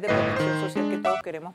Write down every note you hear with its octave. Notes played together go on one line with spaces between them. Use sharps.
G1 A2 B4 D#5 C7
D#3 C5
G#3 D4
E5 F#5 D6 E6